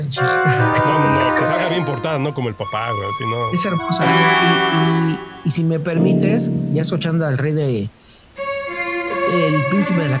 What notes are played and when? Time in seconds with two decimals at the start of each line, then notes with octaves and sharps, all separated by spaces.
0.17 F#4 C5 D5 F5
0.59 D#4 G4 B4
1.28 F4
2.63 C#6
3.78 E4 F#5
4.01 E3 F#3 C#4 F#4 G4
5.95 C#3 F3 G3 A3 A#3 D#4
8.37 C#5
8.71 F4
9.10 C#5
9.77 D4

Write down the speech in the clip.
un chingo. No, no, no, que salga bien portada, no como el papá, güey. Así no. Es hermosa. Y, y, y si me permites, ya escuchando al rey de El príncipe de la